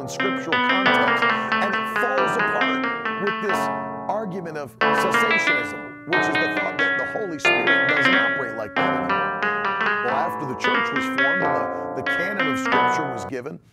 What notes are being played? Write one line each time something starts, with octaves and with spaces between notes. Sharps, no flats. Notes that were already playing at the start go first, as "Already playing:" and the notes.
Already playing: C#2 C3 F3
C4
B3
C4
D2 C3 E3 G3 B3
A#3
A#3
A3
A3
A3
G#3
G1 F#2 D#3 G3
G#3
C4
A#3
A3
A3
G1 F#2 C#3 A3
D2 C#3 E3 A3
A3
A#3
E4
D4
G#1 F#2 D3 F#3 D#4
D#4
D4
C#4
C2 C3 F3 F4
C#4
D4
C#4
C4
C#4
D#2 D3 F#3 C4
G3
G#3
G3
A3
G#3
A1 G#2 E3 A3
B3
A#3
C4
C#4
G1 F2 D3
C#4
C4
A#3
C2 B2 F#3 B3